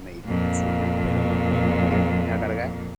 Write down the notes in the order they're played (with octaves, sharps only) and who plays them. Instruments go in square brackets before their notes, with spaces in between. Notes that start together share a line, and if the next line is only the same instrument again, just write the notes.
[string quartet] F2 A#2